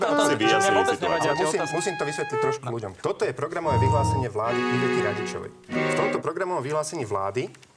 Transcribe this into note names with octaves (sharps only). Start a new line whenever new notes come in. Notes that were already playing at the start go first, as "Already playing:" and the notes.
D4
G4
A#5
G#5
A4
F2 A2 D#3 A#5
F#3 B3 F#4 G#4
D#3 B3 F#4 G4 C5 C#5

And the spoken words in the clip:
si vyjasnili situáciu. musím to vysvetliť trošku no. ľuďom. Toto je programové vyhlásenie vlády Ivety Radičovej. V tomto programovom vyhlásení vlády